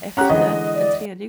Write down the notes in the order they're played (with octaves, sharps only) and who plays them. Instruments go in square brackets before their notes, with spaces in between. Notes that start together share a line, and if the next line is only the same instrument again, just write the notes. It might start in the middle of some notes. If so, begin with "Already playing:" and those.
[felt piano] C#4 A#5 F#6 [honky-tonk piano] G4 F#5
[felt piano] D3 E3 G#3 [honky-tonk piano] D#5
[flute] D5